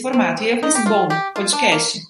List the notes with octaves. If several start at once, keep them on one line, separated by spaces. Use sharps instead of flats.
C4
C4
D#4
G4
F4
G4
F4
D4
A#3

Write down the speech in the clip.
formato. E aí eu falei assim, bom, podcast.